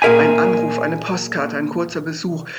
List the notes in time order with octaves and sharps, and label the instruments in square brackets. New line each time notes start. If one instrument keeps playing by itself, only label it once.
[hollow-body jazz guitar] A#2 G#4 A#4 E5 G#5